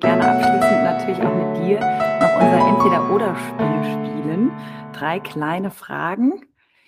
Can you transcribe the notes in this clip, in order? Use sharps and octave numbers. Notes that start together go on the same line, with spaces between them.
B2 F#3 A3 E5
F#5
F#5
E5
D3 F#3 A3
F#5
E5
E5
B2 F#3 A3 G#5
B5
C#6
D3 A3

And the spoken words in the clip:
gerne abschließend natürlich auch mit dir noch unser Entweder-Oder-Spiel spielen. Drei kleine Fragen.